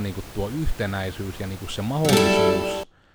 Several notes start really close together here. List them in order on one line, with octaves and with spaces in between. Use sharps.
F#3 G3 A4 E4